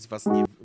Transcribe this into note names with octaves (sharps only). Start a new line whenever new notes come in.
G#3 D#4 F#4